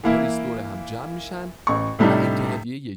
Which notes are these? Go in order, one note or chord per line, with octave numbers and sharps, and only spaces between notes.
E3 A#3 E4
A1 C#6
A2 C3 G3 D4 D#4